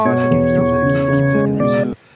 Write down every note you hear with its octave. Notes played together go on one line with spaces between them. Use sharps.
B2 C#5
E2
E2
C#3
C#3
G#3
B2 D5